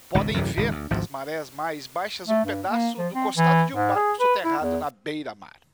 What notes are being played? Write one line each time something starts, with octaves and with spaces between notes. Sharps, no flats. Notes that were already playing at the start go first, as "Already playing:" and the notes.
G#1 C#2 G#2 B2
D1 F#2 C3 E3
G#1 C#2
D2
G#1 D2 F3
A3
G2
A#3
F3
C4
E3
G#2
G#4
B4
E4
E2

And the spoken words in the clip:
podem ver, nas marés mais baixas, um pedaço do costado de um barco soterrado na beira-mar.